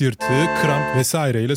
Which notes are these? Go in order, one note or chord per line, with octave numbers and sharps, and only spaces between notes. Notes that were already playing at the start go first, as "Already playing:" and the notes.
D2 A3 C5 A5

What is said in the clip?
yırtığı, kramp vesaire ile